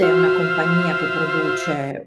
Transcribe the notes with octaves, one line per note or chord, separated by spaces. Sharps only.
F4 F#4 C5 E5 F6